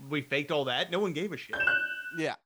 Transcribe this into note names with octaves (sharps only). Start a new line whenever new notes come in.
G6
E7
F#6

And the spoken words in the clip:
we faked all that. No one gave a shit. Yeah.